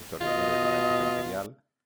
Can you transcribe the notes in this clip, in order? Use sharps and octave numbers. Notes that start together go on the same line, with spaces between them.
B2 F4 D#5